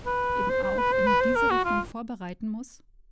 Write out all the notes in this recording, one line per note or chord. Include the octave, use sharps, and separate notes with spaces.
B4
C5
C5
B4
C5
B4
C5
A#4
F#4
F4